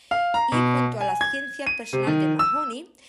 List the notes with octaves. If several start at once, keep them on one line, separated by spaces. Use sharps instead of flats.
F5
A#5
B2
G#5
G#6
D#7
C3
D#3
E6